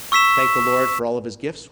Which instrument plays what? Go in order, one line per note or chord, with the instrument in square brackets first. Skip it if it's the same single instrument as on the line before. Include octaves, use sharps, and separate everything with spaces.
[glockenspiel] C#6 E6 B6 E7